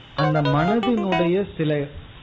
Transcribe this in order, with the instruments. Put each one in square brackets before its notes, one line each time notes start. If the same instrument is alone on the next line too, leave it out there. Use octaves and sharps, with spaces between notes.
[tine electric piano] C#5
[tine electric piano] C5 [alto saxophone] F#5
[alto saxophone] F5
[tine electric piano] B4 [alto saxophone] D#5
[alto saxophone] F5
[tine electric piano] G#4
G4
F4
[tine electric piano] E4 [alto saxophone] F#5